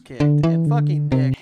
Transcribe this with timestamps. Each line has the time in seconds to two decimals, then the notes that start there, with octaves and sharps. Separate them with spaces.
0.20 D3
0.43 E3
0.66 D3
1.12 C3